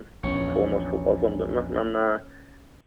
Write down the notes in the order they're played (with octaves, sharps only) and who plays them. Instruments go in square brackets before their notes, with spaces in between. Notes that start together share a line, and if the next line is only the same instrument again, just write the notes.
[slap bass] A#1 E2 [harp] C#4 C#5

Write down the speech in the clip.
på norsk fotballs omdømme. Men eh,